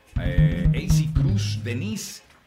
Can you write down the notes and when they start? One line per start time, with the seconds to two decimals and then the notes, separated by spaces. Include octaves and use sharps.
0.16 B2
0.26 C#3
0.38 D#3
0.52 F#3
0.65 D#3
0.77 F#3
0.90 D#3
1.16 C#3
1.28 G#2